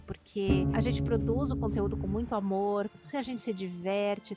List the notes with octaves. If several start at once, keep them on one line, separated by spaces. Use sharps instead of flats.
F1 D2 C#3 C#4